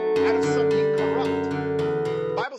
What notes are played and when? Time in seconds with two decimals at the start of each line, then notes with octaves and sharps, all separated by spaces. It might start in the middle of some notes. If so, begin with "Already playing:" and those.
Already playing: F#3 A3 C4 D#4
0.16 F#2
0.43 D3
0.71 G3
0.98 F#2
1.25 F#2
1.51 D3
1.79 E2
2.05 B2